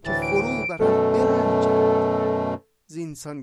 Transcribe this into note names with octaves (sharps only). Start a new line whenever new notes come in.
D2 A2 E3 A6
D7
F#2 B2 A3 A4